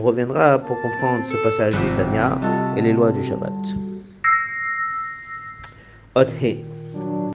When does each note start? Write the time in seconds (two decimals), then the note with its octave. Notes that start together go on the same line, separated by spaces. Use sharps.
0.63 A#3 A5
0.98 C4
1.30 A4
1.73 G#1 C3 F3 G4 E5 F#5
2.42 G3 F4 F#4 A4 D#5 A5
4.24 E6 A#6 C7
6.17 A#2 D#3
6.94 F#3 D4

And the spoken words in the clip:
reviendra pour comprendre ce passage du Tanya et les lois du Shabbat. Othe.